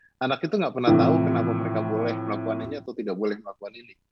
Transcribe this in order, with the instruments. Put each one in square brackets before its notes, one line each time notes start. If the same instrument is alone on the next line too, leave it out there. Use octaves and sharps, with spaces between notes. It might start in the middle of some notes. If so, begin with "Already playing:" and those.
[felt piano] A2 C3 E3 F3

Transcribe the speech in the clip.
anak itu nggak pernah tahu kenapa mereka boleh melakukan ini atau tidak boleh melakukan ini.